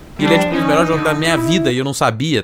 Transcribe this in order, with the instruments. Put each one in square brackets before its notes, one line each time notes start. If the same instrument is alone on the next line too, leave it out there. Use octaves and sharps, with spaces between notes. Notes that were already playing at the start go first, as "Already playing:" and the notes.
[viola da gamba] F3 D4 [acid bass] G3
[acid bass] C#4 [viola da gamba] D#4
[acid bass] D3
E4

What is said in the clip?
E ele é, tipo, um dos melhores jogos da minha vida e eu não sabia,